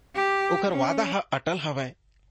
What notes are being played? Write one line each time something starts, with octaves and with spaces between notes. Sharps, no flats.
G4
C#4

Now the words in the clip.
ओकर वादा ह अटल हवै।